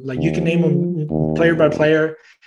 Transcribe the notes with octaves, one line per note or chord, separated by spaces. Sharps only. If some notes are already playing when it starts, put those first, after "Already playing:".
D#2
F3
D#2
E1